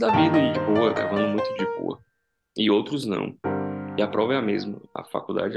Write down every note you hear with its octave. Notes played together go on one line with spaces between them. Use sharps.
A5
G2 D#3 A#3 D#4 G5
D#5
C5
D5
D#5
D5
C5
A#4
G2 D3 G3 C4 A#4